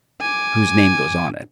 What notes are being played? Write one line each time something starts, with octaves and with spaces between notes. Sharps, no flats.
G#5 D6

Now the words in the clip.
whose name goes on it.